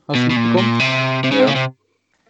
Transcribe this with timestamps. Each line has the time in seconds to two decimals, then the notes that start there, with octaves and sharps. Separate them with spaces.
0.15 B2
0.30 B2
0.36 A#2
0.58 A#2
0.80 C3
1.24 C3
1.31 C#3
1.40 C3
1.47 C#3
1.55 C3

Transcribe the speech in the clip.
Hast du mitbekommen? Ja.